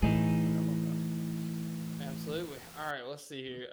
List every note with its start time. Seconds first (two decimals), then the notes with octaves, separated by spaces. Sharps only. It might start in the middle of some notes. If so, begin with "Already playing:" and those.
0.02 A2 E3 D#4 G#4